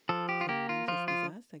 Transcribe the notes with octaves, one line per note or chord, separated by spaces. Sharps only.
F3 A4
G4
F4
A#3 G4
F4
F3 F4
F4